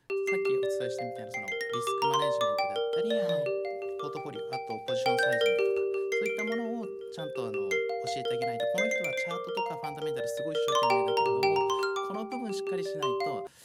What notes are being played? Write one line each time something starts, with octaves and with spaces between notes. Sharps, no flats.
G4
G4 C7
G4
D5
C5
F5
C5
G5 C7
C7
A#4
A#6
A#4 D6
G4 D6
A#4 A#5
C6
D5
D5 D6
G5
A#4
A#4
D5
D5
G4
F5
G4
A#4 D6
G5
A#4
G5
G5
C5
A#4 G5
G6
D5
A#6
A#4 D7
G4
G4
G4
A#4 C7
D7
A#4
C7
A#4 A#6
G4
G4
A#4
C5
G4
G4
A#4 C7
F5
F5
A#4
F5
D5
C5 C7
C7
C5
D7
C5 C7
A#4 D6
A#4
A#5
F5
G5
A#4
D5
D5
A#4
D6
D5 C6
A#5
G4 G5
A#4
A#5
G4
G4 G5
A#5
G4
C6
G4 F6
G5 D6
G5
G5
G4
G4
D5
G4 C6
F5